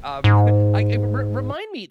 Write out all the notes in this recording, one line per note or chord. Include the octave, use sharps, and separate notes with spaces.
G#2